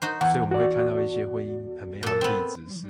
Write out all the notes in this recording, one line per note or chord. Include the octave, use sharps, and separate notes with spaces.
D#4 F#4 C5
E2 F#5
F#4 D5
A#2 A4
B3 C4